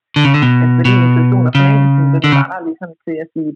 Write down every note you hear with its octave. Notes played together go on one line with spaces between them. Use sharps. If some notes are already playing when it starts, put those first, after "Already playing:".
D3
C#3
D3
B2
B2
C#3
D3
C#3